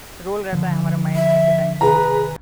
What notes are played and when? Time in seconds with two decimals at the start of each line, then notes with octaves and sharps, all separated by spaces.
0.52 D3 F3
1.15 E5
1.81 C3 D#3 G#4 B4 A#5